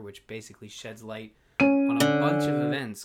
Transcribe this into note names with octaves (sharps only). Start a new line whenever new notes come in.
C#4 D#7
D3